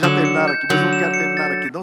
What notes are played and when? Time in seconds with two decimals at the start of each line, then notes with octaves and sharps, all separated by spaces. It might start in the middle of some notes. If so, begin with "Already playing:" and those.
0.03 D3 F#3 E7
0.25 C#7
0.48 G6
0.69 D3 F#3 G6
0.93 E7
1.14 C#7
1.37 A6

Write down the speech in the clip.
já terminar aqui, mas eu não quero terminar aqui, não,